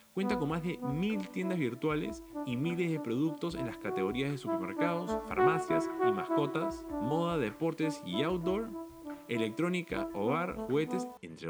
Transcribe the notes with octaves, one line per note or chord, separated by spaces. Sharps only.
B3
B3
D4
E4
E4
D4
B3
D4
D4
E4
F#4
E4
D4
A3
F#4
E4
F#4
E4
E4
D4
D4
E4
E4
E4
D4
E4
E4
B3
A3
B3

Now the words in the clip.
cuenta con más de mil tiendas virtuales y miles de productos en las categorías de supermercados, farmacias y mascotas, moda, deportes y outdoor, electrónica, hogar, juguetes, entre